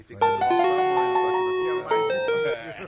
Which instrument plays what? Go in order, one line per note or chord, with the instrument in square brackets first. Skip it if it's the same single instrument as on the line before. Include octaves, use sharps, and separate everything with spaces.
[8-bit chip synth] A#4 [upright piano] A5
[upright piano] F#5
[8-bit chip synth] F4
[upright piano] F5
[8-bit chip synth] F#4
[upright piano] F#5
A5
A5
A#5
[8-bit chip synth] A4 [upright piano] A#5
[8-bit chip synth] C5
A#4